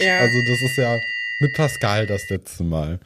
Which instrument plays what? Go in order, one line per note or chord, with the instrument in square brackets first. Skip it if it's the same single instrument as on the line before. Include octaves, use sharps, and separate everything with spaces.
[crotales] A#6 B6 F7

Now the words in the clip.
Ja. Also das ist ja mit Pascal das letzte Mal.